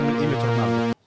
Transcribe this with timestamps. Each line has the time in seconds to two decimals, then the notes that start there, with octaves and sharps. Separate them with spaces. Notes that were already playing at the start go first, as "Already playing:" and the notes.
Already playing: A#2 A#3
0.40 A#3